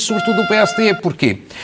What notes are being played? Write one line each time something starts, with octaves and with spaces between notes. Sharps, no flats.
F5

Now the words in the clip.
sobretudo, do PSD. Porquê?